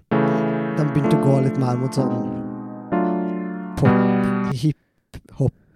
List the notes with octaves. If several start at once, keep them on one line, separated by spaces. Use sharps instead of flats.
C#3 E3 A3
F3 A3 D4 F4
B2 G#3 C4 D#4
F#3 A3 D4 F4
B2 G3 B3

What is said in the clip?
De begynte å gå litt mer mot sånn pop, hip-hop